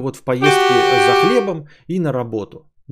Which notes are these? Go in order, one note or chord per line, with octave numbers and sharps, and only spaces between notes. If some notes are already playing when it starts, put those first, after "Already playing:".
F#4 G4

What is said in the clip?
вот в поездке за хлебом и на работу.